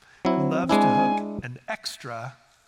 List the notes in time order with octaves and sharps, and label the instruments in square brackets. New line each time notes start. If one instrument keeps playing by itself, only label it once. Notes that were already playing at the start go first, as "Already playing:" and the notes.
[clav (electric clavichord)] F#3 E4 [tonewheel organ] C4
[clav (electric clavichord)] G#3 D4 E4 [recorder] G#5